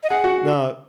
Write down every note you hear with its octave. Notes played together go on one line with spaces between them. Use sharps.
D#5
G#4 F#5
F#4